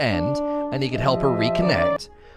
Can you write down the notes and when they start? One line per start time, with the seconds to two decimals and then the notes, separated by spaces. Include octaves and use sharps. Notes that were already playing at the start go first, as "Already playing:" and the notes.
0.11 D4
0.92 F3 G4 D#5 E5
1.61 D#3 C#4 A#4 D5